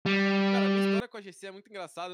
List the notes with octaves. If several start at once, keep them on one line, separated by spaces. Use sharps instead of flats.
G3